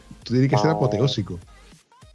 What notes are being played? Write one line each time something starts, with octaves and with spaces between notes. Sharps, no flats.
G#2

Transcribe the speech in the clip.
tú tienes que ser apoteósico.